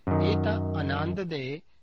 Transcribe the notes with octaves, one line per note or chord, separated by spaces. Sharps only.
F#2 D#3